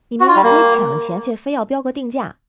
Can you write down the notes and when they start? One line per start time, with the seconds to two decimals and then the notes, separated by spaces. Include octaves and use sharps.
0.20 F#4
0.28 F4
0.36 G3
0.44 A#3